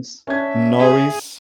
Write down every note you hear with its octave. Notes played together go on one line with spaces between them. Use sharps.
C#4 D4 E5 G#6
G#4